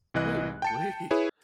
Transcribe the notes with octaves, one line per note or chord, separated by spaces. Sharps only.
C2 E3 D#5 F#6
G5 A5 C#7
E4 G#4 B4 C#5